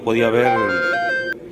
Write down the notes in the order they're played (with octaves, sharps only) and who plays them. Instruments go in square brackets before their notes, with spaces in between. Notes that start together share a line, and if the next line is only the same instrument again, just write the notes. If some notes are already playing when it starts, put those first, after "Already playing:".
[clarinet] C5
A4
[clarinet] C5 [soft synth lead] G5
[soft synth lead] C6
F6
F6
[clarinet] F5 [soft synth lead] G6
[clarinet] C5